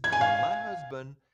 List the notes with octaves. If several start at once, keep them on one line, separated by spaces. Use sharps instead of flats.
G#6
G#5
F5